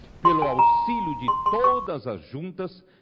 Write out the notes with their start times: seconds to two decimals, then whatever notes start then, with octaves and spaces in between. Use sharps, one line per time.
0.25 C6
0.42 G#5
0.59 A#5
1.28 C6
1.46 C6
1.64 C#6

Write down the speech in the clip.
Pelo auxílio de todas as juntas,